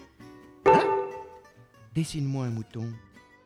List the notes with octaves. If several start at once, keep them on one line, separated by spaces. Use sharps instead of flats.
G4 A4 B4 A5